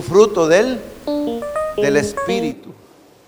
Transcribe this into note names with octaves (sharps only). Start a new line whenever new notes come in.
D4
A#3
D5
D#5
G#3
C#5
A#3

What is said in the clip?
fruto del, del Espíritu.